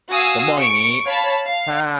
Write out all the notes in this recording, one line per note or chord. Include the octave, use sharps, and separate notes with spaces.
F#4 F5 G#5 D#6 E6
C#6 C#7 D7
C#5 F5 A5 B5
F5